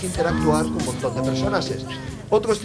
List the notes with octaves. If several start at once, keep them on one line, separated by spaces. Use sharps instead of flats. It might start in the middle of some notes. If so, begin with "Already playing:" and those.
D#2
C3